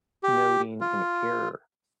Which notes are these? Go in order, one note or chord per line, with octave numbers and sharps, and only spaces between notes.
G4
F4